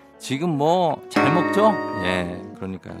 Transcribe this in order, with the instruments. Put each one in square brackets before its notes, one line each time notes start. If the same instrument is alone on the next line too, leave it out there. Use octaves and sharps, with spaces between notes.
[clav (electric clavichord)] G#2 [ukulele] D4 [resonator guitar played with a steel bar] F#4 [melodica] D#5 A#5